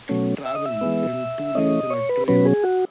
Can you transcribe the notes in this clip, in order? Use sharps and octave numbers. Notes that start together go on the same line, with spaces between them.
B2 F#3 A3 C#4
E5
D#5
E5
E3 G#3 B3
E3 A3 C#4 D#5
C#5
B4
B2 F#3 C#4 B4
G#4
F#4